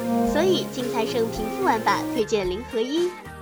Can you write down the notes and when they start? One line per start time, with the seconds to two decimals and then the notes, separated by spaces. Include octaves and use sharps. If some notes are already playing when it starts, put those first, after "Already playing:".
Already playing: A#3 C5
0.09 G#3
0.38 C#3
0.66 C#3 A#4
0.82 G#4
0.96 F3 G#4
1.11 F4
1.25 C4 G4
1.40 G#4
1.55 A#2 A#4
1.69 C5
1.84 D#4 C#5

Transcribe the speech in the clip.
所以金财胜平负玩法推荐零和一。